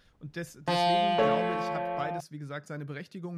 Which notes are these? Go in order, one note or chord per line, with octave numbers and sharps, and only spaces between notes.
F3
A3 C#5